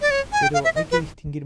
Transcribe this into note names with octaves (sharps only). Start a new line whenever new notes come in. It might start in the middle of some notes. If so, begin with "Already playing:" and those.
D5
C#5
G#5
G5
F5
E5
D#5
B4